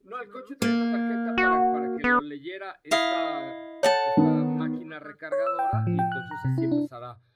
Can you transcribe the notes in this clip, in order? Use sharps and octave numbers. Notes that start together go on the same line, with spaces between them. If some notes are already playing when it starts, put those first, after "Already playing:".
A#3
F#4
B3
E4 D#5 F5
A4 C#5 F#5 A5
D#3 B3
C#5
E6
G5
A2
F3
G5
F#6
A#5
C3
E4
D4